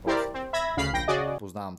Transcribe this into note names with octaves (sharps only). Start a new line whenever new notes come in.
E4 G4 A#4 C5 D5
C4
E5 B5 G#6 A#6
D2 C#3 F5 B5 C7
A#1 G5 A#6
C#3 F#4 G#4 D5 D#5